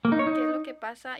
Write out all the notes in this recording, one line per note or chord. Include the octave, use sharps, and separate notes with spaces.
A#3
D#4
C#5
D#4